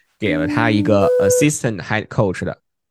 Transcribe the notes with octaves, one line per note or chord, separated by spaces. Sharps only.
D4
B4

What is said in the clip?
给了他一个 Assistant Head Coach 的